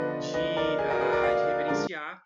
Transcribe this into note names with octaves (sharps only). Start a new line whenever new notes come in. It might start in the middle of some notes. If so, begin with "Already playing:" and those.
Already playing: D3 F3 B3 D4 B4 D#5
B4 D#5
A#4 D5
G#4
F#4 A#4
G#4 B4
A#4 D5
D5 F5
D3 F3 G#3 D4 A#4 D5